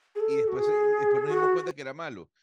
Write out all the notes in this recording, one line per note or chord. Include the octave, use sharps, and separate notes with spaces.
G#4
A4
F#4
G#4
F#4